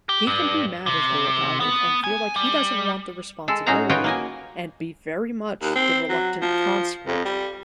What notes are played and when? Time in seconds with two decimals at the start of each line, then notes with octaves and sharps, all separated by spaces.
0.09 G4
0.27 G2
0.86 C3
1.60 B3
2.04 G#5
2.36 G3
3.48 G#3 A4
3.66 A2 C#4 D#4 F#4 G#4 A#5
3.90 F4 F#4 B4 C#5 D#5 G5
4.04 A#3 D#5 G#5
5.62 D#2
5.76 C4
6.09 F#3
6.42 F3
7.07 F2
7.25 G3